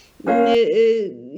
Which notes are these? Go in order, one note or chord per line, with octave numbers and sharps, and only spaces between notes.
C#4 F4 A#4 C#5 F5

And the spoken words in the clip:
e, e,